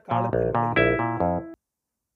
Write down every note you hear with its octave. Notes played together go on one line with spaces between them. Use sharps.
A#2
A#1
A#2
A#1 E4 E5
A#2
F2